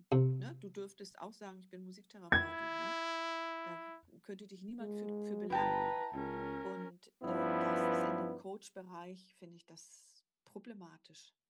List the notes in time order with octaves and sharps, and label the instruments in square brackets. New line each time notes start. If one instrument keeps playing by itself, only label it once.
[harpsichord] C3
[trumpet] E4 [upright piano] G#6
[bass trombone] G#3
[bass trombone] G1 [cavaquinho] E4 G5 A5 [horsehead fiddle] B4 A#5
[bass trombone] C#2 [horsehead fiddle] C#4 A#4
[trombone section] G2 F3 B3 C#4 E4